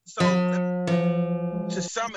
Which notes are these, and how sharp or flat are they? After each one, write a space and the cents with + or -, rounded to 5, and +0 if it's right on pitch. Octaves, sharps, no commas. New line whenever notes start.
F3 +45
F3 -35